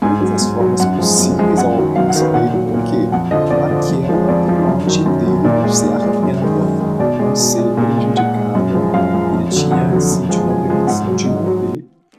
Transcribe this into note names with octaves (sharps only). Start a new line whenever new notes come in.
G#2 G#5
F#3
G#2
F#3
F#2 F#5
F3 G#3
F#2
F3 G#3
F#2 F#5
D#3 F#3
F#2 F5
F#5
D#3 F#3
B4
A#2 F#5
F#3
A#2
F#3
F2 F#5
D3 F3 D#5
F2 D5
D3 F3
F2
F3 G#3
F2 D5
F3 G#3
F#2
D#3 F#3
F#2
D#3 F#3
A#2 D5
G#3
A#2
G#3
F#2
D#3 G#3
F#2
D#3 G#3
B2 D5
G#3
B2
G#3
A#2
G#3
A#2 F#5
G#3
F#2
F3 G#3
F#2 F5
F3 G#3
F2
D3 F#3
F2 F#5
D3 F#3
F#2
F3 G#3
F#2 G#5
F3 G#3
G#2 F#5
F#3
G#2 D#5
F#3